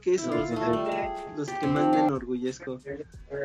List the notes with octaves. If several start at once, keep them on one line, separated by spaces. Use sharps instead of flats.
E4
F4
A3
G3
G#4
G4
C4
F3
D4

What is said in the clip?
que esos Sí, sí, son los que más me enorgullezco.